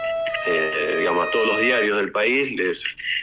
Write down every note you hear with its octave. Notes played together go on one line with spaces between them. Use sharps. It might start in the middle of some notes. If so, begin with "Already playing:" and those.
Already playing: E5
D#5
D#5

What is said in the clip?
eh, digamos a todos los diarios del país les